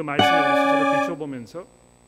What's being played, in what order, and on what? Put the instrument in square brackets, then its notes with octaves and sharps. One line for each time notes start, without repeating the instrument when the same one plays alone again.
[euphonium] C#4 [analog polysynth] D5 G#5 D6 [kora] F#5